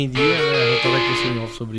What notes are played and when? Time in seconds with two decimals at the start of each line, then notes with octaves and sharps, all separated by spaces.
0.16 B2 A4
0.37 F#4 A#4
0.54 D4 G#4
0.83 F4